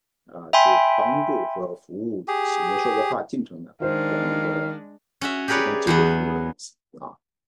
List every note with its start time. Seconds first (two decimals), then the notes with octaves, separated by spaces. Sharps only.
0.53 E5 G5 G#5 B5 C6
2.28 G4 G#4
3.82 D#3 G#3 D4 C5 F5
5.21 C#4 F#4 E5
5.48 G4 G#4 A#4 B4 C#5 D5
5.87 E2 F#3 B3